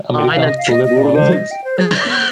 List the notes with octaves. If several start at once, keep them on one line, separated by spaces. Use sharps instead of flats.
G5
F5
D#5
F5
D#5
D#5
D5
C5
D#5
G5
C5
G#4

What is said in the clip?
Amerikan Aynen. Buradan